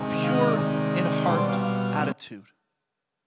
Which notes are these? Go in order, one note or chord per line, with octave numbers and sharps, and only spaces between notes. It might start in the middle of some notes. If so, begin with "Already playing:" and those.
Already playing: C3 D#3 G#3
F5
D#5
D5
C3 D#3 G#3
B2 G3 C5
D5
F5
F5
C3 G3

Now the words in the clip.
pure in heart attitude.